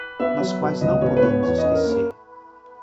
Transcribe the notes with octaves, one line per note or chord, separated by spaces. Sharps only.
B3 E5
F#3
B2
C#2 D#5
B2 C#5
B4
B3 C#5
E2 C#5
D#5
C#4
A#4
A#3
A#4